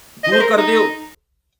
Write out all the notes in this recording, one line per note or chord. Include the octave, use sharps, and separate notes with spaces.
D#5
C5
A#4
D#4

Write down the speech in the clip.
ਦੂਰ ਕਰ ਦਿਓ।